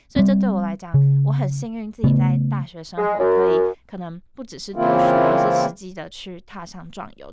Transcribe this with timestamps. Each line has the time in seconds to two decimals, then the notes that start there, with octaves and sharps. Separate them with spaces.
0.16 G3 C4
0.94 C#3
2.04 C#3 A3 B3
2.98 G#3
3.19 F#2
4.76 C#3 E3 A#3 C4 E4 F4